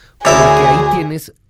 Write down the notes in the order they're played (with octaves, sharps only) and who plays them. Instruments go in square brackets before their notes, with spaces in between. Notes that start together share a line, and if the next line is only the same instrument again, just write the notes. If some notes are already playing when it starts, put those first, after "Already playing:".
[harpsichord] D2 E4 A#4 [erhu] G#4 [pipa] C#5 E5